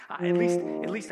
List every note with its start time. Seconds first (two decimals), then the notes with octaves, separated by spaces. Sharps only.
0.18 F3
0.59 D#2